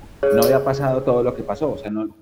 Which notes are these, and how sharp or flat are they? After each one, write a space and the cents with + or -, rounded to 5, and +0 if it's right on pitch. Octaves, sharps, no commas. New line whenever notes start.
G#4 +0 C#5 +0